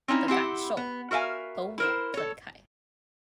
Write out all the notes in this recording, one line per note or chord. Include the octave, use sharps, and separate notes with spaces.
C4 C#4 D#4 E4
C4 E4 G4 F#5
B3
F#4 A#4 E5 F5 G#5
E4 A#4 C5
A4 C#5